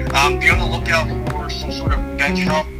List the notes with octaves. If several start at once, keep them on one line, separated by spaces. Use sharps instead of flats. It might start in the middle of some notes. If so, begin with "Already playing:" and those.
Already playing: C4
F#4
A#2
A#2
F#4
F4
C#4
C#4
F#3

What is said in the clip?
um, be on the lookout for some sort of bench help.